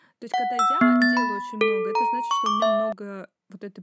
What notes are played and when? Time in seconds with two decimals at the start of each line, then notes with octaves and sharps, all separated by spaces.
0.34 F#5
0.59 E6
0.81 B3
1.02 A6
1.17 B5
1.61 A4
1.95 A#5
2.31 C#6
2.46 D6
2.62 E5